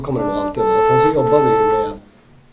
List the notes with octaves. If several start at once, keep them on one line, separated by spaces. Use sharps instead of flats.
D4
A4
A4